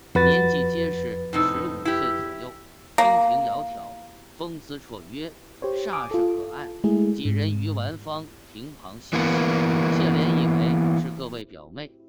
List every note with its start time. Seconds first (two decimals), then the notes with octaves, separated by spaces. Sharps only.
0.15 F2 F#4 B4 A6
1.33 A2 C3 D#4
1.85 E4 G4
2.98 A#3
5.62 G4 C5 C#5
5.93 G#5 D6 D#6
6.11 F4 A4
6.84 G#3 A3 E4 G#4
7.25 G#2
9.13 E3 A#3 B3